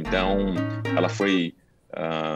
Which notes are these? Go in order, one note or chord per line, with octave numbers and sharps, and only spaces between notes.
F1 F3 A3 A#3
A2 C#4 D#4
C4 C#4 A#4
G4